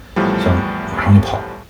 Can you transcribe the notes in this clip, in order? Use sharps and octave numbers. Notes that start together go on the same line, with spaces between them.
E2 A2 F3 G3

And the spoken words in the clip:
想马上就跑。